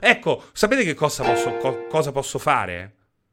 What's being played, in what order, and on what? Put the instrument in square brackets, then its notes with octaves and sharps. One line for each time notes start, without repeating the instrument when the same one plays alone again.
[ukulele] F4 A#4 G5 A5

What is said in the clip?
Ecco, sapete che cosa posso, co- cosa posso fare?